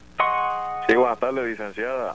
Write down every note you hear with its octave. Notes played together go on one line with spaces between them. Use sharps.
G#4 D#5 F#5 C6 C#6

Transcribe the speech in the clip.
Sí, buenas tardes, licenciada.